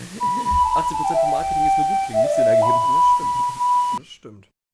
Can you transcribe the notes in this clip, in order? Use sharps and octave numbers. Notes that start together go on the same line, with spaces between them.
B5
B5
A5
B5
A5
G5
E5
G5
E5
D5
E5
B5
B5